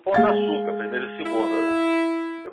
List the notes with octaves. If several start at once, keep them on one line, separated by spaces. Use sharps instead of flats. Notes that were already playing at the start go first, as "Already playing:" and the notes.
G#3 F5 A6
E4